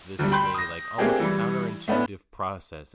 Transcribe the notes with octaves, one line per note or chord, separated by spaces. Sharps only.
D2 G3
G5 B5 C6 G6
D#6 A#6
A3 A#3 C4 D4 G4 G#4
E3 G3
A3 B3 C#4 D4